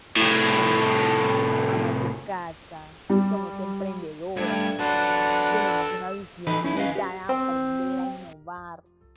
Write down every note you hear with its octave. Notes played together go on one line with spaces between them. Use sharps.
C2 A2
G3
G2 A3 D4 G#6
F#3 D4 A4 B4 C5 F#5
E6
E3 D#4 A4 B4 D#5 B5
C#4 D#4 E4
C#4 B4 D#5 F5
G4
C4